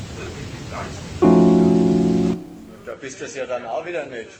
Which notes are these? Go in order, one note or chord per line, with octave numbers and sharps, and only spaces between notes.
F3 A3 C#4 D#4 F4 F#4